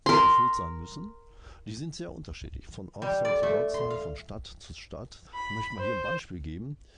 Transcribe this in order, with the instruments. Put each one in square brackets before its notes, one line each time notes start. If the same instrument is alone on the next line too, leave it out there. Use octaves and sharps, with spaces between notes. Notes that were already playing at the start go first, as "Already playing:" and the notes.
[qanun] A#4 C6
[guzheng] G3
D5
A3
C6
F5
[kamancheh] B5
C5